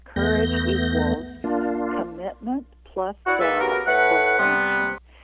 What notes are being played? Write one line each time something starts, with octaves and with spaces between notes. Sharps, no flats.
E2 A3 B3 G6 A#6
A#3 D4 F4
E4 F#4 D5 F#5
G#3 A#3 A4 B4 E5
C#3 B3 F#4 G4 A#4
A2 A3 B4 F#5
C3 G3 B3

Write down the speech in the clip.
Courage equals commitment plus doubt plus action.